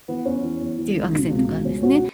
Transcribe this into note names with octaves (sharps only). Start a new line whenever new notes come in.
E3 B3
E2 C#4
E3
E2
E3
C#2
B2
C#2
B2
C#2 C#4
B2 C#4 F#4